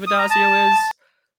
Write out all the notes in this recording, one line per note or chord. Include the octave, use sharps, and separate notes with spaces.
D#6
A#5
A5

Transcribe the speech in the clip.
Addazio is.